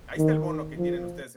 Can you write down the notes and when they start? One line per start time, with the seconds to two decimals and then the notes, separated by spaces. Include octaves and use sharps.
0.17 D#3
0.78 F3